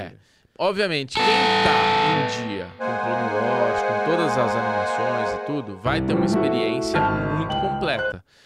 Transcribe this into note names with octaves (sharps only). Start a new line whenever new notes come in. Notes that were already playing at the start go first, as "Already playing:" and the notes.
B3 A4
G#3 A#3 C5 F#5 G#5
C2
A2 E3 F3 G3
A3 E4 F#4
G#1 A5 F6
C#2 G5 F#7
C5 F#6